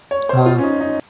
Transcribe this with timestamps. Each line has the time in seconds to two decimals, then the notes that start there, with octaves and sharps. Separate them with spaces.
0.11 C#5
0.29 C5
0.46 F4
0.58 C#4
0.63 D#4
0.81 D#4